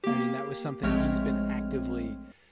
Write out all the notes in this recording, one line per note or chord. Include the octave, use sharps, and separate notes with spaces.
A#3 G4
A#1 G#3 A3 C4 C#5 F6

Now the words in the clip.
I mean, that was something he's been actively,